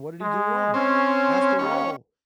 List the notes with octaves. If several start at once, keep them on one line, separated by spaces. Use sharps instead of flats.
G#3
C4 C#4
D#2 C#4